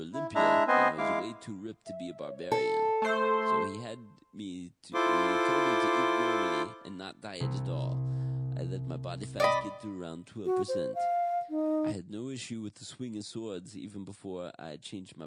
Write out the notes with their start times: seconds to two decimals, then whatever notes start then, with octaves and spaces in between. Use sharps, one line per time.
0.14 E4
0.35 G#3 D4 E4 E5 A#5
0.68 B3 C4 B4 C5 D#5 G#5
0.98 G#3 E4 F5 D6
2.52 A4
3.02 A3 C5
4.94 E4 F4 A4 C5 C6 D6
7.40 C2 C3 G3
9.40 D5 D#5 B5
10.45 F#4
10.68 C5
10.95 F5
11.50 D#4